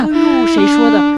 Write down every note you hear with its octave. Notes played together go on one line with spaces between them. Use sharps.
E4
D4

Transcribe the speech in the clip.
哎呦，谁说的？